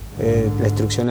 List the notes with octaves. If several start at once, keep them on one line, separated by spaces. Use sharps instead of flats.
G#2 D3